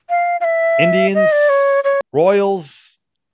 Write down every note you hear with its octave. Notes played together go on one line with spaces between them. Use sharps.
F5
F5
E5
D#5
D5
C#5
C#5